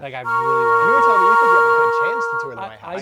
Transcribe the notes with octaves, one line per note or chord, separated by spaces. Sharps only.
A#4 A#5 C#6 F6